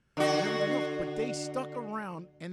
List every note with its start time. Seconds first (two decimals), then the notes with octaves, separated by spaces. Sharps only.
0.17 D3 F#4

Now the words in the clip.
and everything else, but they stuck around and